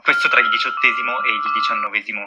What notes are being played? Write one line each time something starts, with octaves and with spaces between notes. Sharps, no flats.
F6
E6
F6
D6
D6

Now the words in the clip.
Questo tra il XVIII e il XIX